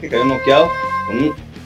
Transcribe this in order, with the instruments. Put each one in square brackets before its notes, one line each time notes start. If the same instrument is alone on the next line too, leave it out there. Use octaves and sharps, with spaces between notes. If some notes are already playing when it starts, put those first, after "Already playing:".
[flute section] C5